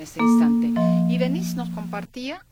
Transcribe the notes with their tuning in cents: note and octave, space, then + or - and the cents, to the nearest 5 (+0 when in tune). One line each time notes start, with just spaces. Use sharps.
A#3 +0 A4 +15 D6 +0
F3 +0 D#5 +30 C6 +0